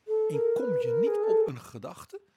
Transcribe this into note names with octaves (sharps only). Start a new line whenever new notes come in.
A4
A#4
B4
A#4
G#4
A4